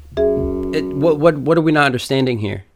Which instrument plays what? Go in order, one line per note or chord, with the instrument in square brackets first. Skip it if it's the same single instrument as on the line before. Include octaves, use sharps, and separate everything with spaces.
[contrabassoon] F#2 [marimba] G#4 E5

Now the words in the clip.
it what what what are we not understanding here?